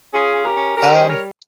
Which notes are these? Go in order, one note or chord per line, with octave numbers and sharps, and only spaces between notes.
C#4 F4 G#4
C#4
G4 A#4
C#4
C#4 G4 A#4
G#4 C5
G3
A#4 C#5